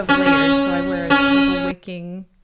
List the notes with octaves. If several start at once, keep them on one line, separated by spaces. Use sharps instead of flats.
C#4
C#4
C#4